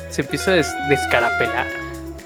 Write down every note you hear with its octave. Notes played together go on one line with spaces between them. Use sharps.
F5
F#5
F5
C#5